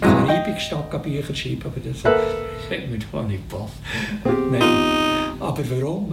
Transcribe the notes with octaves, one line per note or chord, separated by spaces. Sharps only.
G2 C3 E3 F#3 G#3
D#5 G5
A#3 A4 B4 E5 F#6
B3 C4 G4 G#4
E3 B3 D#4 F4